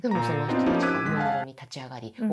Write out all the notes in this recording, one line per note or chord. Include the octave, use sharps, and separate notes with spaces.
A#2 A#5
B3 C4 D4 D#4 F4
F3 A#3 C#4 D#4 E4 G4
D6 E6 F#6 G#6 B6 D#7
A1 G#3 B6
F5 F#5 G#5 A5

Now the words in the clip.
でもその人たちがおもむろに立ち上がり、うん。